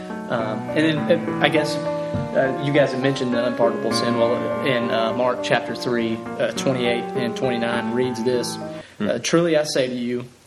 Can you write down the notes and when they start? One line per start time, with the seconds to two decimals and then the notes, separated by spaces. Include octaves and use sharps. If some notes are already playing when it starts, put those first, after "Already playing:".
Already playing: F#3 D#4
0.10 A3
0.39 B2
0.68 D4
0.97 A2
1.27 E3
1.56 D4
1.85 D4
2.15 A#3
2.45 F4
2.74 C4
3.03 C4
3.32 C#4
3.63 G#3
3.91 A#2
4.20 D4
4.50 D4
4.80 G3
5.09 D4
5.38 D4
5.68 F3
5.97 A#2
6.26 A#3
6.56 F#3
6.85 G4
7.15 G#3
7.44 G4
7.73 A3
8.03 A2
8.33 E3
8.61 D#4